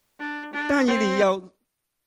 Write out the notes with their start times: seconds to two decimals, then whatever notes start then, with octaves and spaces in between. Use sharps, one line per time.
0.19 D4
0.53 D4
0.87 C4